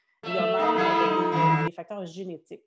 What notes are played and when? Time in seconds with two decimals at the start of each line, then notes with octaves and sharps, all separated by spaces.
0.23 A3 E5
0.59 A3 A#3 D#4
0.76 F#3 A3 E4
1.06 D#4
1.32 D3 D#3